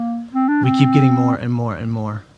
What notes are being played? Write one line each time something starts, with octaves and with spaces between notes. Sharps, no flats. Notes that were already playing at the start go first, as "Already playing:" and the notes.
Already playing: A#3
C4
D4
C4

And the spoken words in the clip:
we keep getting more and more and more.